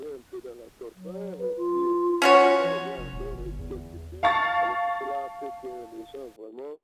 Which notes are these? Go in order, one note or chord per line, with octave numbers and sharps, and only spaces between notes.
F#3
B4
F4
C#4 F#4 C#5
F3
F1
D#1
G1
E2
F5 A5 C#6 A6